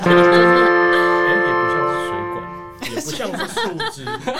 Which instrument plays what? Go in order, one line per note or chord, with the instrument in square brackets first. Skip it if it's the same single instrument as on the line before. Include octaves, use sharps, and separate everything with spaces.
[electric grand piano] F3 [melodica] A4 D5 C6